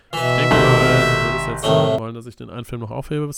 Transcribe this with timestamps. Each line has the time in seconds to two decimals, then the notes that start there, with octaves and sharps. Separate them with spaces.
0.13 B2 E3 B4 E5
0.51 G#1 C3 A3
1.63 C2 A2 D#3 A3